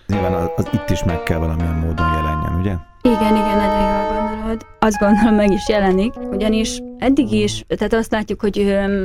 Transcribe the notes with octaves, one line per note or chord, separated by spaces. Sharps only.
E3
D4
A#3
C#3
F4
D#4 A4
G#5
C#5
B3
A2